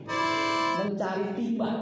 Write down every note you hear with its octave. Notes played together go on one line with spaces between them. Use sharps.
E4 C5 D5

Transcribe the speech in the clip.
mencari timba.